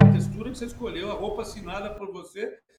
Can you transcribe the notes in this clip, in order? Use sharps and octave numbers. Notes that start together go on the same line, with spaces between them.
A2 D3 G3